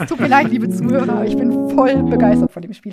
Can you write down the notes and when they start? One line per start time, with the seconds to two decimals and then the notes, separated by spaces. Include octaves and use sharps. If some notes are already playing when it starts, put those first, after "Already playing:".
0.19 A#2
0.42 A3
0.63 F#3
0.86 A#2
1.07 G#3
1.29 C#4
1.50 C#4
1.72 C#4
1.95 E2
2.16 B3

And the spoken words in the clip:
Es tut mir leid, liebe Zuhörer, aber ich bin voll begeistert von dem Spiel.